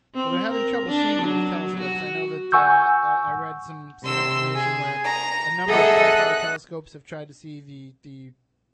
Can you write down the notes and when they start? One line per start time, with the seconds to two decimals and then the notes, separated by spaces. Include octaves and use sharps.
0.14 C4
0.51 A#4
0.87 D4
1.23 F#3
1.77 F#4
2.52 F#5 G#5 C#6 E6 G6
4.03 C3 C6 E6
4.55 G#4
5.03 A#5
5.67 G#4 A4 D#5 E5 F#5
6.07 F#6